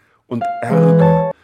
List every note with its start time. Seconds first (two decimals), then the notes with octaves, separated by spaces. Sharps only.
0.41 F5
0.70 E3 G#3
1.00 C#5 A5